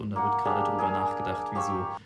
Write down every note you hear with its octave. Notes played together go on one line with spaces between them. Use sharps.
A#3 F#5
D4 G4 G#4 F5
G#4 A#4 F5 G#5
G4 F5 C#6 E6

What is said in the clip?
und da wird gerade drüber nachgedacht, wie so